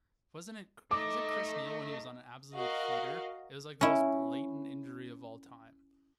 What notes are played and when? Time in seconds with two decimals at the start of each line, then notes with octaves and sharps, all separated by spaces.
0.91 A3 D#4 D#5 D6
2.55 F#4 A#4 D#5 F5
3.81 C#4 E4